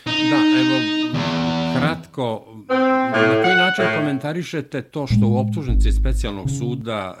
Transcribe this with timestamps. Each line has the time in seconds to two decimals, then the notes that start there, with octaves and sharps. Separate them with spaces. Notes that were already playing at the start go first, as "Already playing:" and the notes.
0.07 D#4
1.15 E2
2.70 C4
3.12 A2
3.43 F#5
3.78 A2
5.10 A2 G#3
5.69 G#1
6.45 C#3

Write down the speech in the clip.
Da, evo, kratko, na koji način komentarišete to što u optužnici specijalnog suda